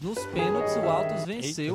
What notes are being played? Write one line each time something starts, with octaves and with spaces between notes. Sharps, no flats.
G2 B4
D#3
G#4
D#3
C#5
D#5
G3
D#3 E5